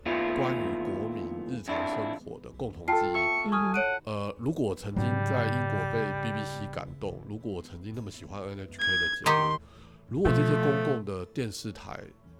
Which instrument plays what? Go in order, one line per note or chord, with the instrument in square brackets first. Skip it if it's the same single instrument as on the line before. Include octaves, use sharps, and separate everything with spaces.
[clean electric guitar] D#2 A2 B3 E4 F4
F2 D4 E4
[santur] F4 A4 [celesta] G5 A5 C7
[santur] E5 [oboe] C#6
[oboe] G#5 [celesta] C#6 D#6 F6
[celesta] C#5 D7 D#7 [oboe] F#5
[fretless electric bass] G#2 F#3 [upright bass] C#3 [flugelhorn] G3
[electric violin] G#6
[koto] D#3 D#4 G4 [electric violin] C6
[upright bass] B2 [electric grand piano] F3 [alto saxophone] A3